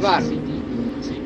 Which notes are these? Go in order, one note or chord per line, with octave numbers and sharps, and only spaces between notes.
G#2 D#3 A#3
A#2 A#3